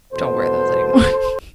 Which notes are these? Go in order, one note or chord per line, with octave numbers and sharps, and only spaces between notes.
E2 B2 B3 A4 C5